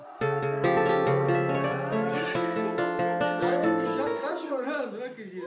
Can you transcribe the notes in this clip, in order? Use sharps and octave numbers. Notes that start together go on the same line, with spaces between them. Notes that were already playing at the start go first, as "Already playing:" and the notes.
C#3 A4
C#3
F3 G4
A4
C#4 G4
C#3
F3
E5
C#4
C#5
D5
C#3
A3 C#5
D4
F3 E4
A3
D4 F4
F3
D4
F3
A2 A4
E4
C#4 A#4